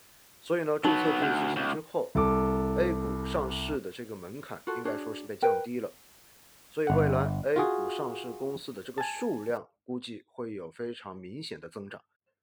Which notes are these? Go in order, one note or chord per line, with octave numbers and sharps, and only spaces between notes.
F#3 B3 D#4
D2 F#5
C#2
C2 A4 D6
F4 F#4 A4
D4 F#4 G#4 C#5
A#4 B4 G5
G1 F#5
F4 F#4 G#4
G#5 A5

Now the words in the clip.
所以呢，注册制实行之后，A 股上市的这个门槛应该说是被降低了。所以，未来 A 股上市公司的这个数量估计会有非常明显的增长。